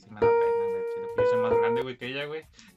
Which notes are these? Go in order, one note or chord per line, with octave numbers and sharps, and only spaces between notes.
A#4
B4
A#4